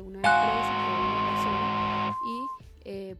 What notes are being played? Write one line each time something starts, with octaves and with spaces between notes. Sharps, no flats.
G#2 F#4 F5 G#5 C6 F#6